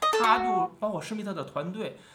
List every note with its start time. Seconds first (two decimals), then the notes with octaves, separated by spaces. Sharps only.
0.02 D#5
0.13 A4
0.24 F#4